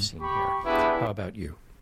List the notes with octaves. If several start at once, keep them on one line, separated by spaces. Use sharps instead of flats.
G4 B5 C#6
B3 D4 E4 G4 G#4 B4